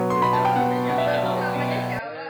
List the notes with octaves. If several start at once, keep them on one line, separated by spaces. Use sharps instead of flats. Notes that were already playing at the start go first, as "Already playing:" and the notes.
Already playing: B2 F#3 B3
C6
B2 B5
A5
G5
F#3 B3 F#5
B2 F#5
E5
D5
E5
F#3 B3
B2